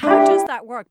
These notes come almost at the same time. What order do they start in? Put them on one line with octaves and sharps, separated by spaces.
D4 E4 G4